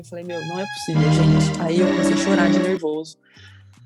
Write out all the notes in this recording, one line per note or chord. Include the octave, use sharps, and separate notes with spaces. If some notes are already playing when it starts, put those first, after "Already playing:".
G#5
D#2 D#3 G3 F5 B5 C6
G3 D4 E4 C#5 A#6